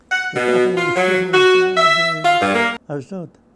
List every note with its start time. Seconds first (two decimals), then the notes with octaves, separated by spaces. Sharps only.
0.12 F#5
0.35 B2
0.77 F4
0.96 F#3
1.34 F#4
1.77 E5
2.24 F4
2.41 G2
2.55 A#3